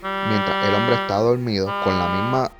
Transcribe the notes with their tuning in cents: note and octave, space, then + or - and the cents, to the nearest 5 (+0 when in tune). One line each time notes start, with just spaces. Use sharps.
G3 -10
G3 +35